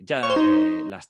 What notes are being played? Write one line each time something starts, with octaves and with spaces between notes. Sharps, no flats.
C#5
C5
D#4